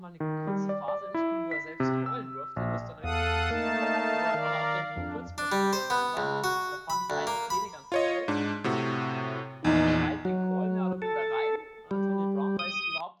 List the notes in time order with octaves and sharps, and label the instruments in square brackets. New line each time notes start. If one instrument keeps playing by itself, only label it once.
[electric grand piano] D#3
G3
D5
D5
E4
B6
C3
E6
A#1
[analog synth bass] E2 [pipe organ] A4 F#5 D#6 [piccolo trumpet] F5
[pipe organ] A3 D#4 A5 [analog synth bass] A#3
[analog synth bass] D#3 [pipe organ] A#4 D5
[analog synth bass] F2 [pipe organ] D4
[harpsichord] D4
G3
C5
B3
C#2
F#4
B5
D2
A#3
B5
[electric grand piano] F4 C#5 D#5
G#2 D4
A2 C3 F#4
[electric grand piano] A#1 E2 [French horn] D#4
[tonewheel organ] F#3
A4
G3
D#6